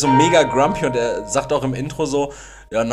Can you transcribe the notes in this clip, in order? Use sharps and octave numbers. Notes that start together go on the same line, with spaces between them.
D#4 G#4 A#4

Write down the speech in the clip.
so mega grumpy und der sagt auch im Intro so, ja, dann